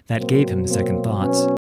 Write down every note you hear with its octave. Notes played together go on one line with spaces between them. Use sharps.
B2 F#3 A#3 C4
A#3 C4
B3 C#4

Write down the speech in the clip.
that gave him second thoughts.